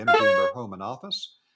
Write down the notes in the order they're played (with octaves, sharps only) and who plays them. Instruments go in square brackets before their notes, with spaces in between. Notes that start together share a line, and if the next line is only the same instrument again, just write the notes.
[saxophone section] F5
A4
C#5